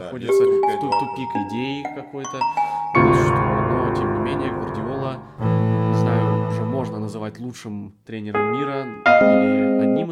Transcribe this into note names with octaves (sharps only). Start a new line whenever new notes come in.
G4
G#5
A#5
D4
F#5
C#6
A#5
G#5
G#1 D2 C3 F4 C#6 C#7
A2 E3
G#4
D#5 F5
G#3 C4